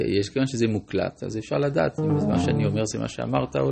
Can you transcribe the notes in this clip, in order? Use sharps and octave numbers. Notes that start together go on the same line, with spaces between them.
D#3
D3
G#3
F2
D3